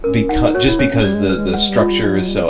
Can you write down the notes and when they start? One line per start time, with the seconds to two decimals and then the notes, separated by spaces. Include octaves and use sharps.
0.04 C#4 A#4
0.29 D#4 F#5
0.54 F#4 C#5
0.66 E4
0.79 C#4 C#5
0.92 C#4
1.04 G3 D5
1.14 G#3
1.25 G3 B4
1.36 G#3
1.46 G3
1.54 G#3 F#5
1.69 G3
1.79 G#3 F4
1.90 G3
2.04 F#3 D#5
2.28 G3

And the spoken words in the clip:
because just because the the structure is so.